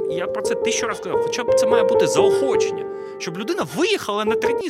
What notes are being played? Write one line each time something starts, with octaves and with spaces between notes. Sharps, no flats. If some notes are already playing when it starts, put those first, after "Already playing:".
Already playing: G4 A4
C5
C5
A#4
A4
A4
A#4
C5
A#4
A4
G4
A4
A4
A#4